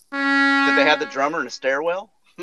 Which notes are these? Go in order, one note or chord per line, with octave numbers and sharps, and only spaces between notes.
C#4